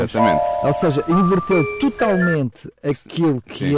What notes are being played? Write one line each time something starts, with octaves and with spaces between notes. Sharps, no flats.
D5 D#5 F5 A5 B5
E6
D6
G#4 D7
B4 E5 G#6
F6 A6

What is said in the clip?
Exatamente. Ou seja, inverteu totalmente aquilo que Sim.